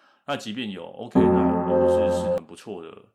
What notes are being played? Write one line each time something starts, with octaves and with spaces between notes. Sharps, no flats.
F2 F#3 A3
C5